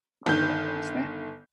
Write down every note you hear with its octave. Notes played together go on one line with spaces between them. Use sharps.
G1 D#3 G6